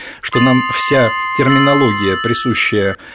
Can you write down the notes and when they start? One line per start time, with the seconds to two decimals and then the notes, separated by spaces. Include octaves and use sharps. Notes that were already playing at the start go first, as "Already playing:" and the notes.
0.33 C6 D#6 A6 F#7
1.48 E6 A6 F#7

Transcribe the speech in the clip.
что нам вся терминология, присущая